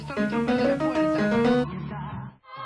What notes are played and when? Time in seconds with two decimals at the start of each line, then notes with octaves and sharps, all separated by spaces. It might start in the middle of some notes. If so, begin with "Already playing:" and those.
0.17 G#3
0.32 A#3
0.48 B3
0.58 B3
0.64 C#4
0.80 D#4
0.95 D#4
1.18 G#3
1.31 A#3
1.45 B3